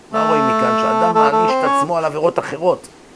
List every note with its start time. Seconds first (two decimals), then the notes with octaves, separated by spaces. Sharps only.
0.13 A3 A4
1.15 A3 A4
1.32 A3 A4
1.48 C4 C5
1.65 C#4 C#5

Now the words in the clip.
מה רואים מכאן? שאדם מעניש את עצמו על עבירות אחרות.